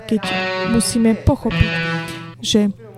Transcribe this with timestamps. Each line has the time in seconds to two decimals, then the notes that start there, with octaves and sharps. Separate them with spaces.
0.24 F#3
1.52 E3